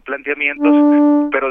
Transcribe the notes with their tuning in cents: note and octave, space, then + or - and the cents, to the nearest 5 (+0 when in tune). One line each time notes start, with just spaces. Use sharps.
D4 +0